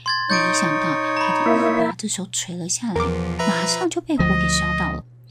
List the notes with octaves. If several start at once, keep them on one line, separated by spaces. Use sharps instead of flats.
C6 G#6 A6
D#4 C#5 G6 A6 D7
A#5 B5
A#3 E4 E5
E2 F3 A#4 D6
B4 E5 A#5
D2 F3 D#5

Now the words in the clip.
没想到他的尾巴这时候垂了下来，马上就被火给烧到了。